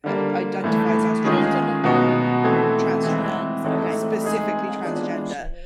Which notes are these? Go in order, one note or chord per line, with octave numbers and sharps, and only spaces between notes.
D3 G3 A#3
A2 E3 A3
D#3 G#3 C#4 F4 G#4
B2 F#3 B3 D#4 F#4
E3 A3 C4
E3 G#3 C4
A2 E3 A3 C4 D#4
G#3 C4 D#4 G#4
E3 G#3 B3 D4 F4